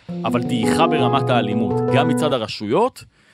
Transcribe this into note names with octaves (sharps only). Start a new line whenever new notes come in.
F3
B3
D3
B3 G#4
B3 F4
B2 G#4
B2
B3
B3
B2 A4
B2 B4
B3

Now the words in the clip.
אבל דעיכה ברמת האלימות, גם מצד הרשויות,